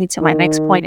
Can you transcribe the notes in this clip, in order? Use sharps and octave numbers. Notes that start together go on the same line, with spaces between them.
D#3